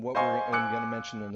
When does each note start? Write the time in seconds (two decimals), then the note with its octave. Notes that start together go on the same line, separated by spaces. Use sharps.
0.15 C5 D#5 F5 G#5 C6 C#6
0.52 G#5 D6 E6 F#6 C#7